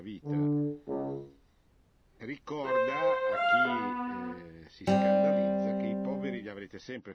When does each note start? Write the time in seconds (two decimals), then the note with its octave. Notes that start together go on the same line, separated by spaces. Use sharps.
0.24 D3
0.86 C#2
2.64 C5
3.35 F5
3.69 B3
4.87 G3 C4